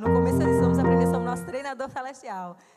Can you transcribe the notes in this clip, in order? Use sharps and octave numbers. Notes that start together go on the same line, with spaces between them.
F2 A#4
C3
A#4
F2
F3 A#4